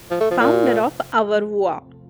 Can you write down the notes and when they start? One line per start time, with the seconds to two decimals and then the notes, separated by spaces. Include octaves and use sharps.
0.10 F3
0.20 A3
0.30 F3
0.40 A#2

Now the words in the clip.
founder of Our Voix,